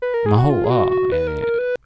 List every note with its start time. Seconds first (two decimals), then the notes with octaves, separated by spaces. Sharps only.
0.02 B4
0.14 A#4
0.26 G#4
0.38 F#4
0.50 F4
0.64 G#4
0.70 F#4
0.91 F#4
1.12 B4
1.27 A#4
1.42 A#4
1.59 B4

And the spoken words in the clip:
ما هو آه يعني